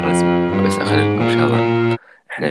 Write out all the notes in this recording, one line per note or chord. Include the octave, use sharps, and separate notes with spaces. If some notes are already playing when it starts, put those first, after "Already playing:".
Already playing: F2
G2
G#2
A#2
A#2